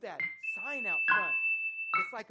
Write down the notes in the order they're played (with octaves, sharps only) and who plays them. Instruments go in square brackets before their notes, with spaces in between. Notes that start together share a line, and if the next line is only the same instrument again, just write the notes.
[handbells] C7
[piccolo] E7
[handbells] C6 F#6 G#6
E6 C#7